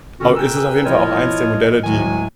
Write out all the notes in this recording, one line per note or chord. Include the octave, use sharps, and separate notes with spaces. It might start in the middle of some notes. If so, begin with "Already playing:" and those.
A#2 D3 C4 C#4 F4 F#4
G#4 A#4 B4 G5 G#5 E6
F3 E4 F4 A#4 C#5 D#5
D2 A2 D#3 F#3 G#3 G#5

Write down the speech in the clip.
ist es auf jeden Fall auch eins der Modelle, die,